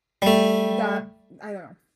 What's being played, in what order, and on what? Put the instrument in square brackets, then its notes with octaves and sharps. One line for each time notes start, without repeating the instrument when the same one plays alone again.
[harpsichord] G3 A3